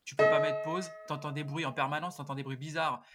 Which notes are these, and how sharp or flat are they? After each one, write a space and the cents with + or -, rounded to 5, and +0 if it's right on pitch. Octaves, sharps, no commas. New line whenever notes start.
A4 -40 D#5 +35